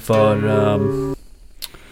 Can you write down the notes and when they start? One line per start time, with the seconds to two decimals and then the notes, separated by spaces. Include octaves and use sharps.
0.12 C#3 G#4
0.46 G4
0.77 G4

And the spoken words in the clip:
för uh,